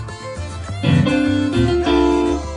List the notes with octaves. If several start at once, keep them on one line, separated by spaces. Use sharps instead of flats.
E2 G2 A#2 C#3 E3 C#4
C4 D4 C5
A#2 C4 F4
F4
D4 E4 F4 A4